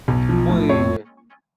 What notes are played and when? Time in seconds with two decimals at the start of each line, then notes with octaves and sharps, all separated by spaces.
0.08 B1
0.29 F3
0.49 A2
0.69 F2 C#5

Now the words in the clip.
muy,